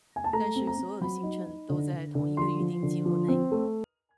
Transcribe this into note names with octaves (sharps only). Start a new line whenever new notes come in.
G#5
A5
A3 A#5
C4
A#5
C4
F#3 B5
D#4
D#4
D3
D3
D3
F3 C6
F3
D3
F3
C4
A3